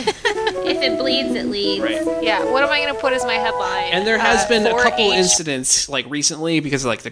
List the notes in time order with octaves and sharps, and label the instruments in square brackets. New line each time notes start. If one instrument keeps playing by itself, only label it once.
[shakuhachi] G#4
[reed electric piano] F#4 [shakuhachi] A4
[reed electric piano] F#4 [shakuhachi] C#5
[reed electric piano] E4
[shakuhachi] E5
[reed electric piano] D#4
B3
B3
[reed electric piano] D#4 [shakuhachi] B4
[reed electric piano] E4 [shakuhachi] C#5
[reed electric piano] E4 [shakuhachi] D#5
[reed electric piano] B4 [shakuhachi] E5
[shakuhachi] E5
[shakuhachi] B4 [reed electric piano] C#5
[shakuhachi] A4
[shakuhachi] C#5 [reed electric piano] E5
[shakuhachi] B4
A4
B4
[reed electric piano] F#5
G#5
B5
A5
G#5
[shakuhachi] B4
C#5
[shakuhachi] D#5 [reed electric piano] G#5
[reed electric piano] F#5
G#5